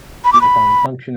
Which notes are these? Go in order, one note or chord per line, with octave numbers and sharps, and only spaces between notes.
B5
D6
B5